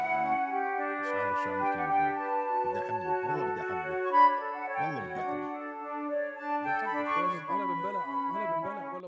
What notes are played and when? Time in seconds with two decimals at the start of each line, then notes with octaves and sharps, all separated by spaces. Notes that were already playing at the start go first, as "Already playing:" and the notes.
Already playing: E4 F#5
0.20 C#4
0.47 G4
0.76 D4
1.03 B4
1.32 D4
1.59 G4 G5
1.77 F#5
1.87 D4 G5
2.15 B4 A5
2.44 F#4
2.71 C#5
2.99 F#4
3.28 A4
3.55 F#4
3.83 C#5
4.04 C#6
4.11 D4 B5
4.40 A4
4.54 F#5
4.67 C#5
4.74 G5
4.96 F#4 F#5
5.24 D4
5.52 A4
5.80 D4
6.08 C#5 D5
6.35 D4 A5
6.63 A4 G5
6.85 B5
6.91 D4
7.06 C#6
7.20 C#5
7.26 C#6
7.48 C#4 B5
7.76 B4
8.04 C#4
8.32 E4
8.60 C#4